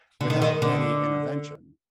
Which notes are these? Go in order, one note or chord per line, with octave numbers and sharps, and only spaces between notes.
D3
D#3
D#3
D3